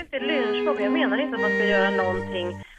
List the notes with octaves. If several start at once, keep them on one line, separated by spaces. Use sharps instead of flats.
B3 G#4
C4
G3 A#4
G2